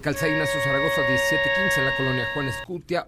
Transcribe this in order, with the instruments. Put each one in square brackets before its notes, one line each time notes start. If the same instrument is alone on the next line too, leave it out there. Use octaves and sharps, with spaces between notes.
[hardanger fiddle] C#5 A#5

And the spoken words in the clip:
Calzada Ignacio Zaragoza 1715 en la colonia Juan Escutia